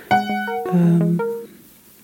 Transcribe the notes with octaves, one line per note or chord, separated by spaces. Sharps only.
G#3 F#5
G#3
A#4
F#4
G#3
G#3
A#4